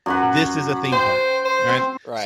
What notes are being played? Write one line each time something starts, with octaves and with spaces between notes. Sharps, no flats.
F#2 F#4 B4
C5 G5
C5
C4